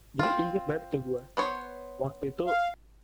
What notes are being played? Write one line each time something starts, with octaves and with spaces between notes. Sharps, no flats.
C4 F4
B3 C5 C#5
F5